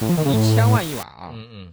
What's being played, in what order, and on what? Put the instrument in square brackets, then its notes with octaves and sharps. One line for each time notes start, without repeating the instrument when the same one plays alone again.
[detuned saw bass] A2
F3
D#3
C#3
A2